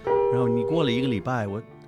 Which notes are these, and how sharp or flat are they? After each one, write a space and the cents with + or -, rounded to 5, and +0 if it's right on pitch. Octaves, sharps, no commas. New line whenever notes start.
G4 +35 A#4 +45